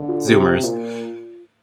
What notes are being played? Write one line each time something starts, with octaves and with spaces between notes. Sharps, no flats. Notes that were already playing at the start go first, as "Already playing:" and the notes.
Already playing: D3
F4
C3 G4
A#2 F4